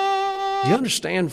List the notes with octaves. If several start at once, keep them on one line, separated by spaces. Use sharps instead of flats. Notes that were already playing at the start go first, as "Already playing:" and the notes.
Already playing: G4
G4